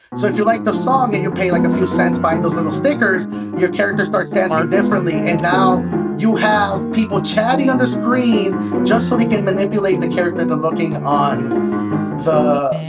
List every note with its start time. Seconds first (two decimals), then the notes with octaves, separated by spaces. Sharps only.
0.12 B2
0.32 G#3 D4 F4
0.51 G#2
0.72 F3 G#3 D4 F4
0.92 D2
1.12 D3 F3
1.32 F2
1.52 F3 G#3 B3
1.72 F#2
1.91 F3 B3
2.13 F#2
2.31 D3 F3 G#3
2.52 G#2
2.71 D#3 F#3
2.92 A#2
3.12 G#3 D4
3.32 G#2
3.52 F#3 D4 F4
3.72 G#2
3.92 D#3 G#3
4.12 D3
4.31 G#3 D4 F4
4.52 A#2
4.72 G#3 B3 F4
4.91 D2
5.12 D3 G#3 D#4
5.32 D#2
5.52 D3 F#3 B3 D4
5.71 F2
5.91 D#3 G#3 D4 F4
6.11 D3
6.32 F3 A#3 F4
6.52 F#2
6.72 D#3 A#3
6.91 F#2
7.12 D#3 G#3 D4
7.31 F2
7.52 F3 G#3 D#4
7.72 B2
7.92 G#3 D#4
8.11 A#2
8.32 F#3 D4 F4
8.52 G#2
8.72 F#3 B3 D4 F4
8.91 F2
9.11 D3 F3 A#3 F4
9.31 D2
9.51 D3 G#3 D#4
9.72 D#2
9.91 D3 F3 B3 D4
10.12 G#2
10.32 F#3 B3
10.52 D3
10.71 G#3 D4 F4
10.91 D2
11.11 D3 G#3 D4
11.31 A#2
11.51 G#3 D4 F4
11.72 G#2
11.91 D#3 G#3 D4
12.11 D#2
12.31 D#3 F#3 B3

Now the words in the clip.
So if you like the song and you pay like a few cents buying those little stickers, your character starts dancing smart. differently. And now you have people chatting on the screen just so they can manipulate the character they're looking on the Man.